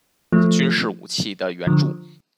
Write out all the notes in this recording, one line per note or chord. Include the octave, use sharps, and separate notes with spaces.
F3 A3
D3 F3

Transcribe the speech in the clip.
军事武器的援助。